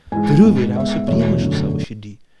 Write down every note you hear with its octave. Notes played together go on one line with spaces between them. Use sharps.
G#2 E3 G#3 G#5
G#2 G#3 B3
G#2 G#3 B3 E5
E2 B2 A3 C#5
F#2 D3 A3